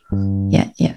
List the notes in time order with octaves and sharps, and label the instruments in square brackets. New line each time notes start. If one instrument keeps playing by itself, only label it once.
[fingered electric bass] G2